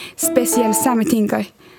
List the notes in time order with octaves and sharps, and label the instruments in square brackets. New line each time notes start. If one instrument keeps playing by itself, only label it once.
[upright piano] E4
A4